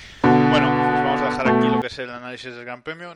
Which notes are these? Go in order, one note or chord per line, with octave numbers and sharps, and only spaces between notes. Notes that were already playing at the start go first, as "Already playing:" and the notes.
B2 D3
B2 A3